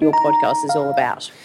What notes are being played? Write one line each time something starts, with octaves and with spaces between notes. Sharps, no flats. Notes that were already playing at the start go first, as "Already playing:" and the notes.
D#4
A#5
F5